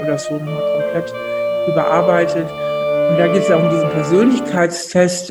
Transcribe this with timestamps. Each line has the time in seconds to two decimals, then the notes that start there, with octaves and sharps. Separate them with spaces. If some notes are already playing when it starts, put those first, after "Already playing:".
Already playing: D#5
0.10 F3
0.43 A3 D5
0.78 A#2 C5
1.11 A#2 D5
1.45 F3
1.79 A3
2.13 D2
2.46 D2 D5
2.81 D3
3.14 A3
3.47 D2
3.82 D2
4.16 D3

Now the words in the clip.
oder so nochmal komplett überarbeitet. Und da geht es ja um diesen Persönlichkeitstest.